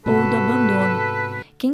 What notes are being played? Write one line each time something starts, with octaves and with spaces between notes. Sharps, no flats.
G#2 C3 G#3 B3 F#4 A4 B4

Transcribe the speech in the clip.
ou do abandono. Quem